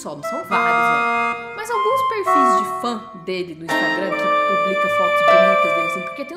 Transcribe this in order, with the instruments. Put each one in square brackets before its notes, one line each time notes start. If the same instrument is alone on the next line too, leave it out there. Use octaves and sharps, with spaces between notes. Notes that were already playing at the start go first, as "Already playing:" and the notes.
[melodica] E5
A#3 F5 D#6
C6
F#4 E5
[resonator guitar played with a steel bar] A3 C4 D#4 [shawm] A#5
[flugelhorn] D5 [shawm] D6
[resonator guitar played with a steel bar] C5 E5